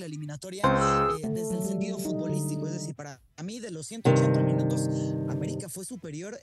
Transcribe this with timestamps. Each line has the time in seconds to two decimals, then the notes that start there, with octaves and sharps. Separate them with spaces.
0.64 C#2 C4 C5
0.80 G#4 E6
1.24 A3
1.50 F#3
1.64 G3
2.05 D#4
2.29 D3
4.05 G2 C3 D#3